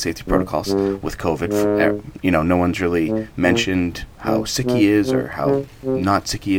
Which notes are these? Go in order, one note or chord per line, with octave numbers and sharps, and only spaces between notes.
F#2
G2
G#2
A2
A#2
A2
B2
C3
C#3
C3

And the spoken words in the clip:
safety protocols with COVID. You know, no one's really mentioned how sick he is or how not sick he